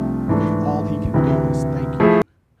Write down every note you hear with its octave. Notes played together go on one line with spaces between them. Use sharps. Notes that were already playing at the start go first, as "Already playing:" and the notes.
Already playing: C2 C3 F3 A3 D4
G#2 E3 A3 D4
D2 C3 E3
F3 A3 E4 G#4